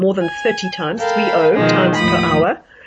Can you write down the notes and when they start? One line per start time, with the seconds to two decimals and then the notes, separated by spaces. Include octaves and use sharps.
0.22 G#5
0.98 A4 A#4 F5 G5 B5
1.54 B2 D#3 F3 G#3 C4
1.95 D#2 A2 F3 B5 D#6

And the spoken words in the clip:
more than 30 times, 30 times per hour.